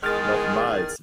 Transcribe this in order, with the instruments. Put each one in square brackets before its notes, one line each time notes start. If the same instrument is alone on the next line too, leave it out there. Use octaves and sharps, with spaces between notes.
[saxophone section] E2 D#3 G#4 [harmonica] G#3 [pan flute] A#4 [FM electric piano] F6 A6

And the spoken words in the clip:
nochmals.